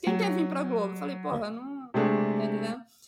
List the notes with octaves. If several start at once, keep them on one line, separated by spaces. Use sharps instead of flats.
F#3
C3 G#3 A3 D4 G#4